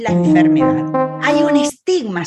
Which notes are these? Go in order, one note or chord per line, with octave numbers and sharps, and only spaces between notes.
F3
D#3
C4
C4
D4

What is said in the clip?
la enfermedad. Hay un estigma